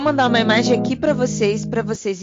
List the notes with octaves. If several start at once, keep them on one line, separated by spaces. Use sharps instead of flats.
A#2
F3 G#3 B3
A#2
F3 G#3 B3
D#2
D#3 G#3